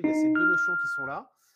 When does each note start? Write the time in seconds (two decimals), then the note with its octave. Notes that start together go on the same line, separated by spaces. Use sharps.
0.04 D#4
0.35 F6